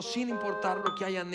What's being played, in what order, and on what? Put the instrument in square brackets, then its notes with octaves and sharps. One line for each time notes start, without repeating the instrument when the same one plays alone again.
[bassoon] A#3
[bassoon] G#3 [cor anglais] C5
[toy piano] D#6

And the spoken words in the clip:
sin importar lo que hayan